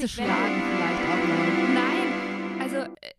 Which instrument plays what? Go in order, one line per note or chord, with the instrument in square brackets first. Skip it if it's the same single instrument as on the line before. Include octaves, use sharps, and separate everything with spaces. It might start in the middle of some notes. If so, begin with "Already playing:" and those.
[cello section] G3 B3 C4 D4 E4 F4